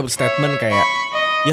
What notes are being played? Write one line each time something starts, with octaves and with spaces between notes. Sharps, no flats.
C#5 E5
B5 C#6
D#5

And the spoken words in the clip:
berstatement kayak, ya